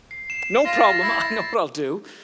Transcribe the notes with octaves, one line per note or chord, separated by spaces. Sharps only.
C7
E7
F4 A#6
A6
A#6
E4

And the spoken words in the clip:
No problem. I know what I'll do.